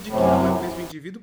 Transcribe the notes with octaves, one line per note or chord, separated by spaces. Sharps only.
F#2 A2 C3